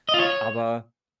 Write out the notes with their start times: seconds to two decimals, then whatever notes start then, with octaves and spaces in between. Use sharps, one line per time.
0.09 D#5
0.14 F4
0.19 C#5